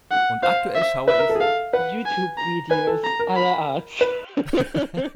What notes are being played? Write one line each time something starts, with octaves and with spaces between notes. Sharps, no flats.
F#5
C5 F5
E5
B4 E5
A#4
A4
G#4
A4 F5
B4 F#5
G#5
A#5
B4 G#5
A4
A#5
A#4
B5
B4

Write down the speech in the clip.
und aktuell schaue ich. YouTube-Videos aller Art.